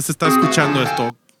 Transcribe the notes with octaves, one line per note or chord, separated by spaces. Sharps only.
C4 F#4 G#4 F5 G5
A3 F#4 B4 E5 F5
D#3 F3 G#3 G#4 A4
D#3 F3 F#3
A4 F5 G5 G#5